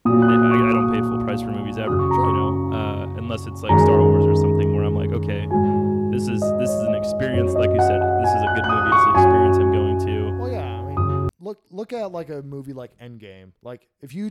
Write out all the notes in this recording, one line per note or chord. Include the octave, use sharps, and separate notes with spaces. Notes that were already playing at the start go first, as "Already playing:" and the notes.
A#2 F#3 D#6
F#6
D#6
C#6
D#6
F#2 C#3 F#3 D#6
C#6
A#5
C#6
F#2 D#3 G#3 A#5
G#2 F#3 G#5
D#5
C#5
D#5
F#2 F#3 C#5
D#5
F#5
F#5
G#5
F#6
F#6
D#6
C#6
F#2 F#3 G#5
F#2 C#3 F#3 D#6